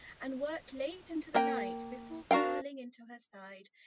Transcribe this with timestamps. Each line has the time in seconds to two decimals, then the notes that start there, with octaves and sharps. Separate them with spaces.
1.34 A#3 A#4 G5
2.31 D4 F#4 A#4 F5 G5